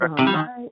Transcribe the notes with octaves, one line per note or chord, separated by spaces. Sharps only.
C3
G3
D#3